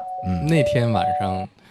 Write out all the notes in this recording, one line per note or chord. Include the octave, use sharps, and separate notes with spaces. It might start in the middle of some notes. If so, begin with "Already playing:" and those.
Already playing: C#5 F#5
C#5
D5
F#5